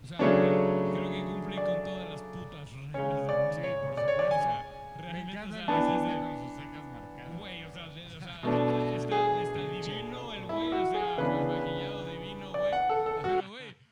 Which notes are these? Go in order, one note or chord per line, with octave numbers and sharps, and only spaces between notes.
C#3 F#3 A3 D4 C#5
D5
C#3 G#3 C#4 C#5
D5
C#5
D5
C#5
D5
G#5
E3 B3 D4 A5
B2 A3 D4
G#4
E4
F#4
G#4
C#3 E3 B3 D4 B4
D5
F#5
A4
A4
F#4